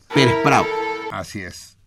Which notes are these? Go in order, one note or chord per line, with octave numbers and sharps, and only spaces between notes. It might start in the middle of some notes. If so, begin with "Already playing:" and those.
E4 A#4
A4